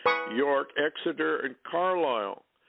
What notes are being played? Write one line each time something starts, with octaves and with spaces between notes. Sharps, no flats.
B4 G#5 C#6 D#6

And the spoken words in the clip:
York, Exeter, and Carlisle,